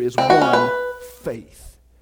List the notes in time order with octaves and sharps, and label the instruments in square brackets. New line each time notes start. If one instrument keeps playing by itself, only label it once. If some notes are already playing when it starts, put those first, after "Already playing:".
[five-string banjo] C4
F#4
C#4
B4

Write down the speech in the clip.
is one faith.